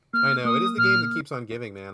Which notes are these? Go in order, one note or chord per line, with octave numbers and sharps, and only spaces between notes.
A#3 F6
A#3 D#6
A#2 F6